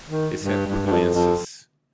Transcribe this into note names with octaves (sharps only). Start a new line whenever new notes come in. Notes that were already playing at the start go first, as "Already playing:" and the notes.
D#3
G2
G2
G2
F2
F2